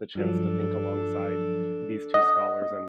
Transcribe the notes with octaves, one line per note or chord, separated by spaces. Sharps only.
G2 F3 F#3 D4 A4
D#5 F#5